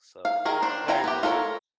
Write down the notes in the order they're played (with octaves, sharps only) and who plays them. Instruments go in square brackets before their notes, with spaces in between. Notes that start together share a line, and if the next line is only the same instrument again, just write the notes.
[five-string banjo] F5
D#3 G#4 A#4
D4 C5
E4 F4 G5 G#5 A#5
B3 G4
F4 A4 A#4 C#5